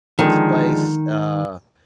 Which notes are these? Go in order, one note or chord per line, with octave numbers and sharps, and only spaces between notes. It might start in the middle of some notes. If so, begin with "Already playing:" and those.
D3 D#3 F3 G#3